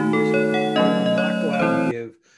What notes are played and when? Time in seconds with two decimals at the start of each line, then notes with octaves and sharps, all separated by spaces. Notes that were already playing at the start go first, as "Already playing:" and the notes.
Already playing: D#3 A3 D#4 F#4
0.13 A4
0.34 C#5
0.54 F#5
0.76 F#3 A3 C#4 D#5
1.06 D#5
1.18 C#5
1.53 C#5
1.59 E3 C4 E4 C5